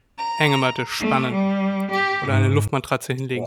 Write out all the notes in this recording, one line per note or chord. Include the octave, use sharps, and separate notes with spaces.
A#5
A3
G3
G4
G#2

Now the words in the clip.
Hängematte spannen oder eine Luftmatratze hinlegen.